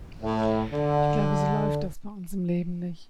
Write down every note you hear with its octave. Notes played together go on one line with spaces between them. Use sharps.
A2
D3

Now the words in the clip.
Ich glaube, so läuft das bei uns im Leben nicht.